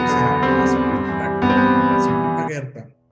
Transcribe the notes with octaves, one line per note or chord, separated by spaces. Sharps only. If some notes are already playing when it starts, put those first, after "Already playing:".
Already playing: E2 F#3 B3
D3
E2
G3 C4
G3
G3
G2
E3
G3
G2 B3
C4
G3 B3
E3
G3
E3
E3